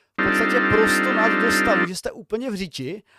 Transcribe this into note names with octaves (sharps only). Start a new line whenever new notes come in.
G3 C4 D4 D#4 F4 A4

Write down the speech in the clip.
v podstatě prostonat do stavu, že jste úplně v říči